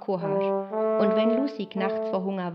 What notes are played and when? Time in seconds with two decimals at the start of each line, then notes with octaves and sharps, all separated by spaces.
0.21 G3
0.72 A3
1.75 A3